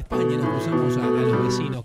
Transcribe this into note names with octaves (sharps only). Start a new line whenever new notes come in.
B2 A3
A2 E3
B2
B2 A3
A3
B2 G3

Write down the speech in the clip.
España, nos cruzamos a, a los vecinos